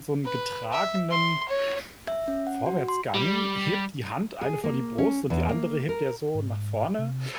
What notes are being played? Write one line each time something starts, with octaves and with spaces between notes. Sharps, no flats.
B4
E5
C6
C#5
E5
C#4
F#5
F#4
C6
G3
G#4
A#3
C#4
E2
A#3
A#4
G#2
C3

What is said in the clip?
so einen getragenen Vorwärtsgang, hebt die Hand eine vor die Brust und die andere hebt er so nach vorne